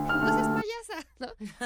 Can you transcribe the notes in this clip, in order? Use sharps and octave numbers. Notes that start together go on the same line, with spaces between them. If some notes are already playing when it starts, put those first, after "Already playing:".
Already playing: D2
F6
A3